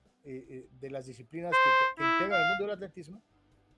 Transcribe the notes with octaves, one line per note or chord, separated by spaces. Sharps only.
C5
E4
F5